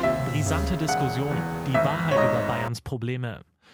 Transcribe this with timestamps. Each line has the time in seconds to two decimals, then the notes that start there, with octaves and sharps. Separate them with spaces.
0.03 D#2 E5
0.46 C#3
0.88 E1 F#5
1.31 E2
1.74 G#1 E5
2.11 C#5
2.16 G#2 D#5